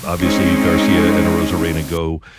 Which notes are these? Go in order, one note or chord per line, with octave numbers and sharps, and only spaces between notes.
G#3 C4 C#4 D#4